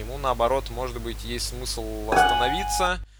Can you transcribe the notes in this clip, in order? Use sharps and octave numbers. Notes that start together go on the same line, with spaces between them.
F#5 G#5